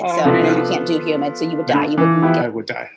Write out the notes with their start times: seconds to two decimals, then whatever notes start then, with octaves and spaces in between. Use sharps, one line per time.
0.24 C3 F3 B3 D4 F4 A4
1.73 D3
1.98 E3
2.22 F3 B3 E4 G4 B4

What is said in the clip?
so, Oh, and I know no. you can't do humid, so you would No. die. You wouldn't like it. I would die.